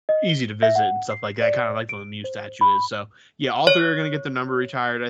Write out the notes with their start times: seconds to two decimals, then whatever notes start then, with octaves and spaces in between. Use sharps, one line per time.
0.09 D#5
0.29 G7
0.63 E5
0.75 F#5
1.11 C7
1.41 D5
1.89 D7
2.24 C5
2.61 B5
3.67 C#5